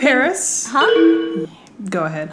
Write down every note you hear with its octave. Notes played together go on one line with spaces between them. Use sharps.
A4
A#4
E4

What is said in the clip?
Paris, Huh? go ahead.